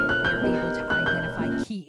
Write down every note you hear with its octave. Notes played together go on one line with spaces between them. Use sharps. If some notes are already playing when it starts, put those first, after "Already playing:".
Already playing: A3 D4 F4 C5 F6
F#6
G6
B3 D#4 G4 A#4
F#6
G6
A#2 F3 A#3 C#4